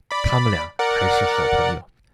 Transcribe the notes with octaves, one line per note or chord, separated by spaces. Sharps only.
D5 B5
A#4 D5 F#5